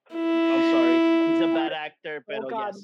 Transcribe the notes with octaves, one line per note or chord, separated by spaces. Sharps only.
E4